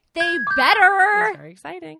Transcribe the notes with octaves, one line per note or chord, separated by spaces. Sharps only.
G#6
D6 G6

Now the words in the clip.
They It's better. very exciting.